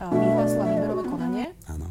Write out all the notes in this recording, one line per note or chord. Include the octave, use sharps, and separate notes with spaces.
B2 A3 D4 F#4 E5
D5
E5
D5
F#4
B3
D4
B3